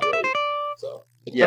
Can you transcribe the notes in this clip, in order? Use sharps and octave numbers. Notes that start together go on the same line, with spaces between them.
D5
E5
C5
D5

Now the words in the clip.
really. So it's yeah.